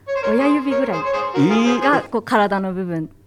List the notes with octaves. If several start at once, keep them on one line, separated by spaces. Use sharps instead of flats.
C#5
C5
A#4 C#5
G#4 C5
A#4 C#5
G#4 C5
C#5
G#4 C5
F#4 A#4
F4 G#4
G#4 C5
G#4 C5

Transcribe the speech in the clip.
親指ぐらいがこう体の部分っ